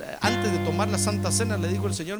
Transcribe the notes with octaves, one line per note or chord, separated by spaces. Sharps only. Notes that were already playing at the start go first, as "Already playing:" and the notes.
G2 F4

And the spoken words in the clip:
antes de tomar la Santa Cena le dijo el Señor,